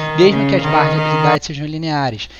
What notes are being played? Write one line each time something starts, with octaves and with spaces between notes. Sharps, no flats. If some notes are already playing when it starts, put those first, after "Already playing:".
Already playing: D#3
C#3
D#3
D#3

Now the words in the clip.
mesmo que as barras de habilidade sejam lineares.